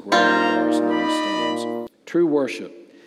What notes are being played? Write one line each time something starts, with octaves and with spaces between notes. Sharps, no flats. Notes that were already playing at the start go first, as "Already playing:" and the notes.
A#2 G3 D#4 F4 C5 A#5
D5 D#5 B5
A#2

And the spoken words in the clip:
wherever we are as living stones, true worship